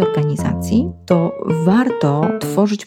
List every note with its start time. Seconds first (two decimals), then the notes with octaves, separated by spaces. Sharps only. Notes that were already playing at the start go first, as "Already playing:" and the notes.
0.02 A4
0.39 F2
1.11 C#5
1.50 A#4
1.90 A#4
2.23 A3
2.42 D3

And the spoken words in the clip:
organizacji, to warto tworzyć